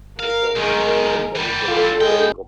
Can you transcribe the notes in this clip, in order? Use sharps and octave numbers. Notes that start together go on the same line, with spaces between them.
A#4 F5
B1 D#3 G#3
E3 G3
F4 A4
G#3 B3 G5